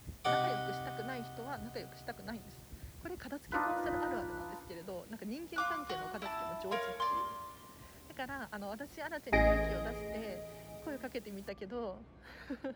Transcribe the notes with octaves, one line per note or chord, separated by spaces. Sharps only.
C3 D#4 F#5 D6
D4 D#4 F4 B4
F4 D6 F#6
F#4
E4 A5
A#4 C#5 F5 C6
D5 C6
A1 G#4 D#5 A#6 D7